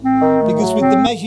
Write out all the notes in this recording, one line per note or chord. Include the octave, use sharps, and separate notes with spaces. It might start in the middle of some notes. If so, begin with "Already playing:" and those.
C4
D#3
A3
F#3
C4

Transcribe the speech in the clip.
Because with the measure